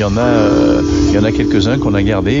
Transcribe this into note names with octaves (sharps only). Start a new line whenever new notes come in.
B3 D4 E4 G4 A4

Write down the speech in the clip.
y en a, il y en a quelques-uns qu'on a gardés,